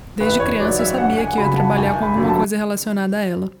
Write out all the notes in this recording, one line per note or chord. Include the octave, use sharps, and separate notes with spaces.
A1 B4
C#5
G#2 F#3 D5
E5
D2 F#5
G#5
C#3 F#3 B5
A5
G#1 G#5
B5
F#2 D3 F#3
A5